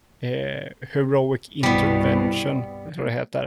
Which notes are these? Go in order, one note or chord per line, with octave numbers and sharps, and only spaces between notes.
C2 G2 B2 G3 B3 E4